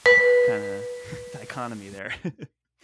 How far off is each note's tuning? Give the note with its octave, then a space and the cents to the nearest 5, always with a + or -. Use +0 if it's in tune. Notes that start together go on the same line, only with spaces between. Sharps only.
B4 -15